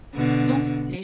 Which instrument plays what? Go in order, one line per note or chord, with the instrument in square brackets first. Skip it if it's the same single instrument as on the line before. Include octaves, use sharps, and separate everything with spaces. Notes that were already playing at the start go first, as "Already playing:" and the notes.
[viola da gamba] B2 D3